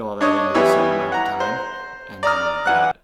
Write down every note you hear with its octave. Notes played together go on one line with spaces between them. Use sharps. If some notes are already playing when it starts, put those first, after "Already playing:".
D4 C#5 D#5
E3 G3 B3 E4 C#5 E6
F#5 A#5
C5
D5 A#5 D#6 F6
E3 F#5 F#6